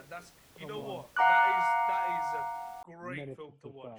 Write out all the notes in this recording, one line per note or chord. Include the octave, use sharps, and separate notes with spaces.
F5 F#5 A#5 D6 F#6